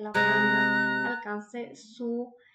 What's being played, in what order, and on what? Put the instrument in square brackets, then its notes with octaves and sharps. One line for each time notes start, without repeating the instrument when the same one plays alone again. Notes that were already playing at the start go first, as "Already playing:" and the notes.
[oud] C3 G#3 [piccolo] A#5 [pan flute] F#6